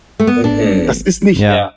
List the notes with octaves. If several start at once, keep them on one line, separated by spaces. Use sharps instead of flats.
A3
B3
D4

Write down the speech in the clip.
Mhm. Das ist nicht, ja.